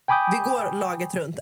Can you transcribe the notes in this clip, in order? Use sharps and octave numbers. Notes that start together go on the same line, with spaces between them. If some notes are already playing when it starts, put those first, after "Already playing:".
G5 G#5 B5 D6 D#6 G6